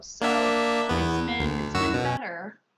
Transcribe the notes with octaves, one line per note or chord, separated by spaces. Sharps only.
A#3 D4 E5
E2 B3
D2
F#2 F#4 E6
B2